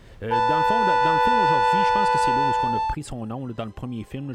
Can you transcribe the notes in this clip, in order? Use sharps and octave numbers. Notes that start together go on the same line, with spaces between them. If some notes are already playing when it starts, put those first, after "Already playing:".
B4 A5